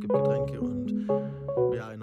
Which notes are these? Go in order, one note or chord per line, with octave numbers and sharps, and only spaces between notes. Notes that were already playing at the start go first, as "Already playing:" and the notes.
Already playing: G#3
B4
C#3 G#4 C#5
C#2
B3
G#3
C#3 G#4 C#5
C#2
C#5
B2 F#4 B4